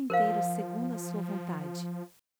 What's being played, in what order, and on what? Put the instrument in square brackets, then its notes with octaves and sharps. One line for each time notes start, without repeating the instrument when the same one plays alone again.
[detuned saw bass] F3 [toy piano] A#4 C5 F5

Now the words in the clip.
inteiro segundo a Sua vontade.